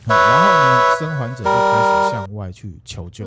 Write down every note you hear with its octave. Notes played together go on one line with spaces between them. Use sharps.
B4 C#5 E5
G3 A#4